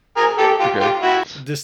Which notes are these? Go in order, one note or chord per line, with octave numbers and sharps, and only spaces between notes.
G#4 A#4
G4 A4
F4 G4
F4 G4
E4 F#4